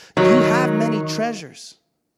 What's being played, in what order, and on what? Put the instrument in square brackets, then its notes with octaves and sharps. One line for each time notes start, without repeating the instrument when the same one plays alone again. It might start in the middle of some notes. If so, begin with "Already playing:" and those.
[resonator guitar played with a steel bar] D#3 [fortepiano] F#3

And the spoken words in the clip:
you have many treasures